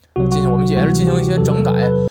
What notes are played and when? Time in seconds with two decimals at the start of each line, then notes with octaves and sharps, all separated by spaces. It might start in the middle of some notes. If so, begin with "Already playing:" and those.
0.16 C2 C3 F#3 F#4
0.32 F#4
0.76 D2 C3 E3 G3 F#4
1.07 G4
1.37 E2 C3 F#3 A4
1.51 A4
1.67 B4
1.83 B4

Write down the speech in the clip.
进行我们也是进行一些整改